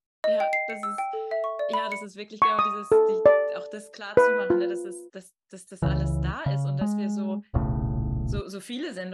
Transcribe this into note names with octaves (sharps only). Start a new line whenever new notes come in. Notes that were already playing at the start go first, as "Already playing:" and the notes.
D#5
G5
C7
C#7
E6
G5
A4
E5
C#6
D5
B5
C#7
C#6
D#6
A4
D5
B4
F4
C#2 C#3 E3
C#3
G#3
D#1 B1 A2 C#3